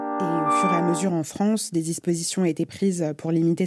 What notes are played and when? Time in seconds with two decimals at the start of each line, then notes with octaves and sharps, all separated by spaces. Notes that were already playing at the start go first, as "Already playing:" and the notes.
Already playing: A#3 D4 G4
0.46 D6